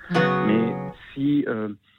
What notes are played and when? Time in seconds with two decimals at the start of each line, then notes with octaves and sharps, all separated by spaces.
0.14 C#3 F#3 B3 F#4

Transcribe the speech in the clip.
Mm. Mais si euh,